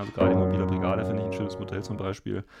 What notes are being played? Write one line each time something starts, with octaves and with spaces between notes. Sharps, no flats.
F#2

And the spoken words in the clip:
Also gerade die mobiler Brigade finde ich ein schönes Modell zum Beispiel.